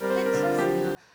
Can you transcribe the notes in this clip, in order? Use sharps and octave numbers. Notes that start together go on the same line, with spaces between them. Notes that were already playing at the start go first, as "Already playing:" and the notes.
Already playing: G3 C4 A#4 D5
C4 C5
A#4
D3
F4
F3 G4